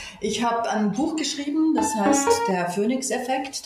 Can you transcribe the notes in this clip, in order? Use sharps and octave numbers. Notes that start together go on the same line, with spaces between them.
A5
C#4
A#4